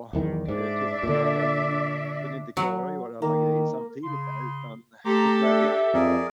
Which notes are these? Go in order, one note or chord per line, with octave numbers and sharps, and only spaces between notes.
B1 E2 D#3
G#2 D4 D5 E5
A#2 D3
F#3
D#3 A#3
C#3 C6
A3 G4 A4 A#5 C6 D6
D4 E5
F2 G#4 A#4 D5